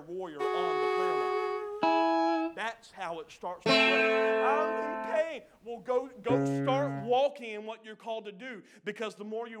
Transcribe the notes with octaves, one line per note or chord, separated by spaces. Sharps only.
F#4 G#4
E4 G#5
A3 C4
C#3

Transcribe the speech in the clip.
warrior on the prayer line. That's how it starts to break. I'm in pain. Well, go, go start walking in what you're called to do because the more you